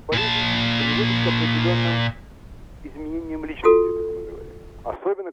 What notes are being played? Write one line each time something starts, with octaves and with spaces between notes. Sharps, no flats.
A#2 A5
F4 F#4 A4